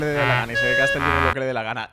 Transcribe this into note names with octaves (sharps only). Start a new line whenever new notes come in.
B2
C#5
E2